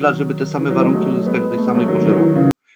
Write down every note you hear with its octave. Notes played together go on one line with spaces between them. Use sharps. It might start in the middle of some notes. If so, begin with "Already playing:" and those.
Already playing: D#3 F#3
E3
F#3
G#3
F#3 A3
G#3 B3
A3
G#3
F#3 A3
D#3 F#3
E3
D#3 F#3
C#3 E3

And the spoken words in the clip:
lat, żeby te same warunki uzyskać do tej samej porze roku.